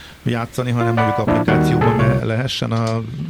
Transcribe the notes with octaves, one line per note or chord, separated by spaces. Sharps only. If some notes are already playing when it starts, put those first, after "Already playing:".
F4
D5 F#5 B5
A#2 F3 D4 E4
D#2 D#3 G3 F#4 F#5 F#6
C2 A#2 G#4 A4
C2 F4 C#5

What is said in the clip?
játszani, hanem mondjuk applikációban lehessen a